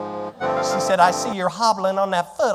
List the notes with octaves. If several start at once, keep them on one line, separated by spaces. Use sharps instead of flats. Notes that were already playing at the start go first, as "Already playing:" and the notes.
Already playing: G#2 F3 G#3
G2 D3 F3 A3 C4 F#5
F5
F5
E5
G2 D3 F3 A3 C4 D#5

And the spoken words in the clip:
She said, I see you're hobbling on that foot.